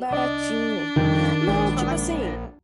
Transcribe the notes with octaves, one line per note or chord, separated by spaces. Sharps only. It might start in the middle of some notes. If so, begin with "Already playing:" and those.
C2 D4 D5 D#5
F2 D#3 F3 G3 G5
A#1 G#3 D5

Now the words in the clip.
baratinho. Não, te tipo assim, que é.